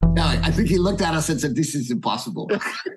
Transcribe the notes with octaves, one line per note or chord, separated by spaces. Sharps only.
F1 E3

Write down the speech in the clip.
No, I think he looked at us and said, "This is impossible."